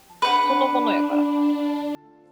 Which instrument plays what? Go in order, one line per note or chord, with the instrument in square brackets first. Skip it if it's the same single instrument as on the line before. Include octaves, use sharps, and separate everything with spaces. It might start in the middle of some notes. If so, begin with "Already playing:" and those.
[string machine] D4 [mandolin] B4 F#5